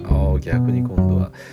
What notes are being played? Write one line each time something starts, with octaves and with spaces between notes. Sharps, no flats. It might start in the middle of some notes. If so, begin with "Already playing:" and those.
C#2
B2
F#2